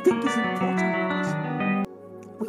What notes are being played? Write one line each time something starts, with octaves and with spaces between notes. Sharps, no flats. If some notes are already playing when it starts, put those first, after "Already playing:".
Already playing: C#5
A#3
B3 D5
F#3
F#3
E4
F#3
D4
D#3
B3
G3 D#5